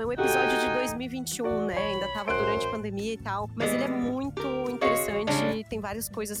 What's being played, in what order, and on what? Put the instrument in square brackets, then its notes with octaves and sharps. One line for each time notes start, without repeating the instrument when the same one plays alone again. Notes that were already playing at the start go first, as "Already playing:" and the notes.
[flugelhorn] D#4 [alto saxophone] F#4 [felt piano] G4 A4 [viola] G5 G#5
[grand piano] F#4 D5
[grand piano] C#5 [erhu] B5
[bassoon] F#2 [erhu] C5 [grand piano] F#6 D7
[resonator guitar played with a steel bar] E3 G3 G#3 B3 G4 D#5
G4 A#4
C4 F#4 G#4 C#5 D#5 F5
C#3 G3 G#3 C#4 D4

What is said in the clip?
É um episódio de 2021, né? Ainda tava durante pandemia e tal, mas ele é muito interessante e tem várias coisas